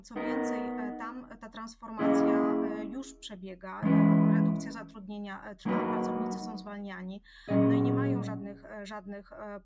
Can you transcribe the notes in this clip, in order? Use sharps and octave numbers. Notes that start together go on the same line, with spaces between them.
B3 D#4 A#4
A#3 C#4 E4 G#4 D#5
E3 G#3 C#4 E4 B4
F#3 A#3 D#4 F#4 B4
A#2 F#3 C#4 G#4 D#5